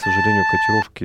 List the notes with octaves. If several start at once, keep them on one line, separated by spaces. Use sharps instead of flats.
A5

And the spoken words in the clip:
сожалению, котировки